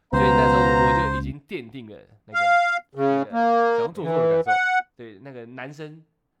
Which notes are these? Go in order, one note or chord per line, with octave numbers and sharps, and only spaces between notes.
C#2 B2 B3 C5 F5 A#5
F5
C#3
A#3
E3
F#5